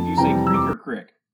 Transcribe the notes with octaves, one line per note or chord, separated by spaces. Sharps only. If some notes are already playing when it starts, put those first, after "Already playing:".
Already playing: F2 A5
C3 E3 G3 G5 A#5
E6
D6